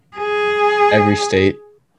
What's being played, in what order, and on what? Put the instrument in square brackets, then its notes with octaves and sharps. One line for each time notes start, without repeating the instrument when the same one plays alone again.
[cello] G#4